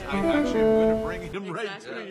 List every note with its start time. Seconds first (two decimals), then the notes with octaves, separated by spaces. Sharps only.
0.13 G3
0.23 E4
0.33 D4
0.43 B3
0.54 A3